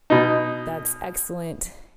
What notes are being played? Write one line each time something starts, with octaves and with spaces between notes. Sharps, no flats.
B2 D#4